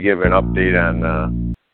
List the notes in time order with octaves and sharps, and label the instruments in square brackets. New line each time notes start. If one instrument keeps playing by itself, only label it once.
[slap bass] A#1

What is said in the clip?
give an update on uh